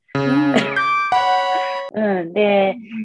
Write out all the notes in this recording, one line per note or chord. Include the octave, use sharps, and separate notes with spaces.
C#3
D6 G6
C#5 F#5 B5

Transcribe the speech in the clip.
うん、うん、で、